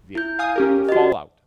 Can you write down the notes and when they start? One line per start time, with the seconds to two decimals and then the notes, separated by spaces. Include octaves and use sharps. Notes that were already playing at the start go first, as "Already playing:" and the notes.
0.15 E4 G6
0.39 F5 G#5 D#6
0.56 C#4 G4 A#4
0.89 F#4 D#5